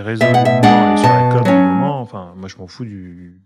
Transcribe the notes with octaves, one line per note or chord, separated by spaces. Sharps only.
B2 E5
F#5
E5
G#3 D4 F#5
B2 A5
F#3 C#4